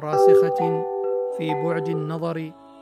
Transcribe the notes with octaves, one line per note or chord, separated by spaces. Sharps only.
G4 B4
F#5 A5
B4
F#5 A5
A4